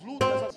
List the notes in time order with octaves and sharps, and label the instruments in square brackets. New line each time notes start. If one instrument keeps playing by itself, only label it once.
[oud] C4